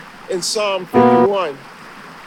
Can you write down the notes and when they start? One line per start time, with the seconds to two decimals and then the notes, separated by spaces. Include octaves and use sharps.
0.94 B2 A#3 B3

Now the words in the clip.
in Psalm 51.